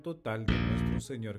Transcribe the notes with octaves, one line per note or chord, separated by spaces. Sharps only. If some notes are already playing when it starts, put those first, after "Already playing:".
A#1 D#2 A#2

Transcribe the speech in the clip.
total de nuestro Señor